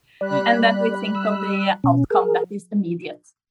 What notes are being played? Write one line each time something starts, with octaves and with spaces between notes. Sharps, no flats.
G3 D5 B5 F#6
E6
B2 C#4
G#4 A#4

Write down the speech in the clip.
Mm. And then we think of the outcome that is immediate.